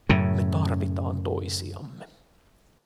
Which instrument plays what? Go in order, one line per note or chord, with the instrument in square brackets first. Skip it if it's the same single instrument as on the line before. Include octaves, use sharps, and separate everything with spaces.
[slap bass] F#2 A2 C#3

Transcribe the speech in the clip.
me tarvitaan toisiamme.